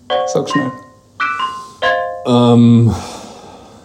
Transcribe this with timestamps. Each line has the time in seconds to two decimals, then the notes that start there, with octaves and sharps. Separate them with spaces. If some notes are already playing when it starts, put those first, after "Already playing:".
0.10 C5 D5 F#5 C#6
0.50 C6 A#6
1.20 D6 E6 F#6 B6 D7 E7
1.39 C6
1.82 C5 D#5 F5 C6 G#6 A6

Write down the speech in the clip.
Sag schnell. Ähm,